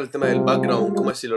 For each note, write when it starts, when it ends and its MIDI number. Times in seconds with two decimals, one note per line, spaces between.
0.23 0.80 48
0.23 1.10 55
0.23 1.10 56
0.23 1.10 65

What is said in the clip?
el tema del background, ¿cómo decirlo?